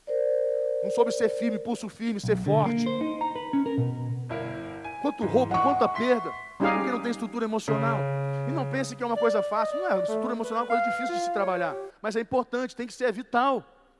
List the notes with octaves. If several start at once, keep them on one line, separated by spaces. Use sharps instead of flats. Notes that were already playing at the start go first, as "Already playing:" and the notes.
A#4 C5 D5
B1
D3
A#3
C5
D#4
A#5
B4
C#4
A#4
B2
G1 E4 A#4
G#5
G#2 E3
G#3 F#5 C#6
E5 C6 B6
G3 C#4 D#4 G4 G#4 F5
C#3
D5
D#5
D5
A3
B4
F5
F4
C#5
G4